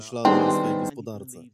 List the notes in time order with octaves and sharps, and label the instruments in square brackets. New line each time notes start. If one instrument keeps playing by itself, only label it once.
[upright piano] D#3 G3 B3 D4 G#4 [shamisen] C4